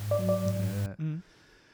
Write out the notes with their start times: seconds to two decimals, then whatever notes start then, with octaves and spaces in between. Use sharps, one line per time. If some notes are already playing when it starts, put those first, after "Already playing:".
Already playing: G#2
0.11 D5
0.19 F#3
0.29 D5
0.46 G#2